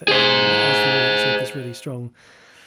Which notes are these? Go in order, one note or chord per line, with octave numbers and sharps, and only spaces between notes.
G#4 C5